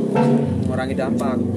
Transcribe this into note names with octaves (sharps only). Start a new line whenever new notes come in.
D3 A3 A#3 B4 A5 A#5